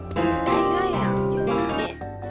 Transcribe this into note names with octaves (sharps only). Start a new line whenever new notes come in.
E3 F3 D#4 C5
A#2 C4 G4 D#5
C3 G3
A#3 C#4 E4
C#4 D#4